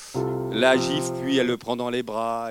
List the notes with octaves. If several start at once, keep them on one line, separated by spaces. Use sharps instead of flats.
C2 C3 G3 F4 A4
C3 F3 C4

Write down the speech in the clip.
la gifle, puis elle le prend dans les bras.